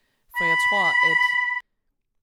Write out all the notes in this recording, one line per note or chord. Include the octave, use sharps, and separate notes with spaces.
B5